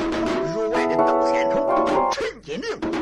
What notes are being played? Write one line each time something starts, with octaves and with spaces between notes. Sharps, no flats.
E4
B3 E4 G#4 A4
E4 A4 C#5 F#5
G3 F4 G5 C#6
C5 G#5 A#5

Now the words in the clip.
如外的窦仙童、陈金令、